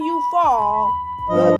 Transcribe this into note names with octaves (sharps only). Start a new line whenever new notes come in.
B5
G2 F3 D#5